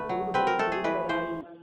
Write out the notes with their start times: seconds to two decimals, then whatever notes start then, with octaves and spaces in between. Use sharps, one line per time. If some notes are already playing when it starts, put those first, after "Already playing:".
Already playing: D3 A3 B4
0.09 F#3
0.34 C4 B4
0.47 A#4
0.59 A3 A4
0.72 G#4
0.84 E3 B4
1.09 E3 C5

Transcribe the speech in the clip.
കൂടുതൽ ചെയ്തവരായി